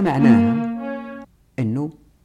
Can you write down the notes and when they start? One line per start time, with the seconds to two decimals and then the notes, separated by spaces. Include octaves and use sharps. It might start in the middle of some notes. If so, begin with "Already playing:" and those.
0.20 A#3
0.77 C#4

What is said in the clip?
معناها أنه